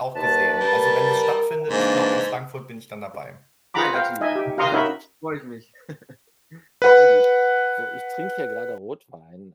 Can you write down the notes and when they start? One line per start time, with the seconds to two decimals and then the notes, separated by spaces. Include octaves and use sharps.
0.15 D#2 B4 A5
0.61 G3 A#4
1.70 G#2 E3 A#3 D4
3.74 F4 G#4 F#5 A#5 B5 D6
3.94 F5 G5
4.21 D#4 D#5 E5 G#5
4.35 G4
4.58 G4 F5 A#5 C6 D#6
4.72 C#4 D#4 F#4 A#4 E5 B5
6.82 B4 F#5 B5